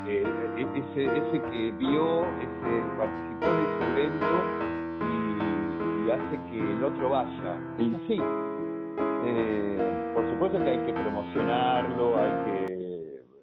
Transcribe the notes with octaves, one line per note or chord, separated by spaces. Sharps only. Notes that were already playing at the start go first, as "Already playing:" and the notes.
Already playing: G2
E3 A#3 F4 A#4
G2
E3 A#3 F4 A#4
E2
C3 F3 G#3
E2
C3 F3 G#3
E2
E3 G#3 E4 A#4
E2
E3 G#3 E4 A#4
E2
E3 G#3
E2
E3 G#3
F2
C3 E3
F2
C3 E3
E3
G#3 C#4 E4 G#4
E3
G#3 C#4 E4 G#4
E2
E3 A#3
E2
E3 A#3
F2
C#3 F3 A#3
F2
C#3 F3 A#3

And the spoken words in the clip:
Eh, e, ese, ese que vio, ese participó de ese evento y, hace que el otro vaya. Es mm. así. Eh, por supuesto que hay que promocionarlo, hay que